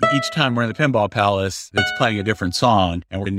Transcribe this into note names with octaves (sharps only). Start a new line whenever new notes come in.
E5
F#5